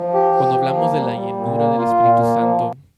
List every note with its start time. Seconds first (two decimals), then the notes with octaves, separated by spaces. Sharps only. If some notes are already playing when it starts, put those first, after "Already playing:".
Already playing: F3
0.14 G4
0.34 F3
0.55 F3
0.75 A#3
0.96 G3
1.16 G3
1.37 A#2
1.58 A#3
1.78 F4
1.99 A#2
2.20 A#3
2.40 F3